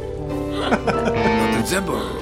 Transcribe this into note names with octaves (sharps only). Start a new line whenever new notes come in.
D3
A#3
A2 A4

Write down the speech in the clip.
だって全部